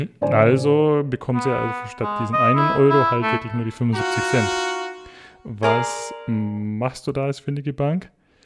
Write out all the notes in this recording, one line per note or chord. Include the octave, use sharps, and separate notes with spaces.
A1 D3 C5 D5 G#5
B3
G#3
D#5
E4
E4
A3
D#4 F4 F#4
G#4 A#4 D5 C6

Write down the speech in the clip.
mhm. Also bekommt sie also statt diesen einen Euro halt wirklich nur die 75 Cent. Was machst du da als findige Bank?